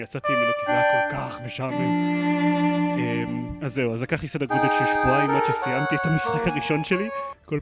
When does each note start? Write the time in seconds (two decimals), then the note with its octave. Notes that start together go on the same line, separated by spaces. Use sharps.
0.25 D5
0.68 D4 G5
1.70 F3 D4
4.50 D#4 G#4 G5
5.28 A4 A#4
5.62 C#5 F#5
6.25 A#3
6.48 G#5
6.92 C#5